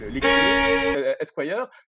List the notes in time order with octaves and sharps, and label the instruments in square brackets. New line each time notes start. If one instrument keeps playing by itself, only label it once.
[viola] C#4 A#4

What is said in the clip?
l'écuyer, euh, Esquire.